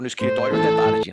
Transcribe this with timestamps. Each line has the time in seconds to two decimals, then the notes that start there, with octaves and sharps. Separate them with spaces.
0.20 A2 C5
0.52 E3 A3 E4 A4
0.85 A2